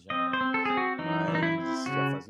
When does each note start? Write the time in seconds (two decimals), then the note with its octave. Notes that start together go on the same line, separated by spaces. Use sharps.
0.10 C4 D#5
0.33 C5
0.41 C4
0.54 A4
0.65 C4 G#4
0.77 F#4
0.99 E3 D#4
1.28 E3
1.35 D#4
1.43 E4
1.58 C4
1.86 C#3 F#4